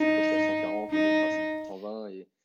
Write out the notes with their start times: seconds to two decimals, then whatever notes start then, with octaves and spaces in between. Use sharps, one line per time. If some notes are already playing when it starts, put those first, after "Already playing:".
Already playing: D#4
0.91 D#4